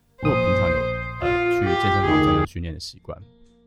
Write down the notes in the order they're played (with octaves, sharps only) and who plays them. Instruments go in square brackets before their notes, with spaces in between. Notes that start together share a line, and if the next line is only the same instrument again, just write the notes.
[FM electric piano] A#1 D#6 [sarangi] C5
[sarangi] F4
G4
[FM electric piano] D2 D#3 [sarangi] G#4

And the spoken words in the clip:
为我平常有呃去健身房重量训练的习惯，